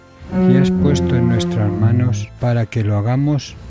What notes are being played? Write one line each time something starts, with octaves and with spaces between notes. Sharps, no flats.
F#3
F2 C3 F3
G#2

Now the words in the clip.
que has puesto en nuestras manos para que lo hagamos